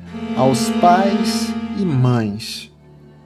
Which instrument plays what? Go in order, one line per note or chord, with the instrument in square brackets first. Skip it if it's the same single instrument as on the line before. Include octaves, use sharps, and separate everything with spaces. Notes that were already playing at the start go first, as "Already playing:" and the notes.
[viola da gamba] A3 A#3 G#4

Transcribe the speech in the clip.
aos pais e mães,